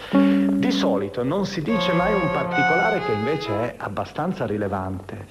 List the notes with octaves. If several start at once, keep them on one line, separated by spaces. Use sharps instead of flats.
G3 C#4
F3 C#5
F#5
G#4
E4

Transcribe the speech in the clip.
Di solito non si dice mai un particolare che invece è abbastanza rilevante.